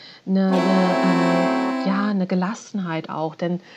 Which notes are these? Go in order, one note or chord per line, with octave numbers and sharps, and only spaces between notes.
F#3 A3 C4 C#4 E4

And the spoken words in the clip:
eine, eine ähm, ja, eine Gelassenheit auch, denn